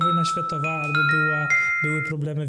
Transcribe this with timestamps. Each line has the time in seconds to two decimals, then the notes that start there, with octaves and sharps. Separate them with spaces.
0.01 E6
0.64 D#7
0.95 F6
1.09 A#6
1.50 C7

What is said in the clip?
wojna światowa, albo była, były problemy,